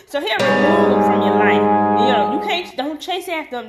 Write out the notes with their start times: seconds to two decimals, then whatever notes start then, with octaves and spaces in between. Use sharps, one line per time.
0.39 G#2 G3 B3 G#4 C#5